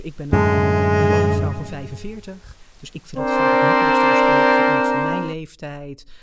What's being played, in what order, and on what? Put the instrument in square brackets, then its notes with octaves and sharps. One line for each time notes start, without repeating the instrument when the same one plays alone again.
[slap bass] F#2 A2 D3 [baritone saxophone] G#3
[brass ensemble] C4 D4 A#4 C5 D5